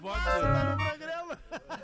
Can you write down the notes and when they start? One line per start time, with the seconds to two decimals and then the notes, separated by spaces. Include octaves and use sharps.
0.14 A1 C6
0.26 C5 D5 F5 A5 E6
0.42 F1 G#2 C#3 C#4
0.60 G2 C4
0.79 E3 A#5 C#6 D6